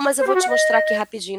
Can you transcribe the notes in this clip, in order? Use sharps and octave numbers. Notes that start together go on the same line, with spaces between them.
C5
G4
F#4
F#5
D#5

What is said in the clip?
Mas eu vou te mostrar aqui rapidinho